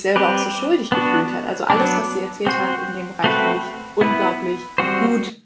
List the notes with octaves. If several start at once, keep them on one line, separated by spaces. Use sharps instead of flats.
G3 C4 G4 B4
B3 D4 F#4
F#3 B3 D4
C4 F#4 C5
A3 C4 F#4 B4
B3 E4 B4
G3 C4 F#4 C5